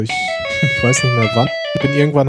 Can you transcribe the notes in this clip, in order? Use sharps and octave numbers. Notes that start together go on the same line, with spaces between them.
F#5
E5
C#5
D5
E5
E5
D5
C#5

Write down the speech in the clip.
ich, ich weiß nicht mehr wann. Ich bin irgendwann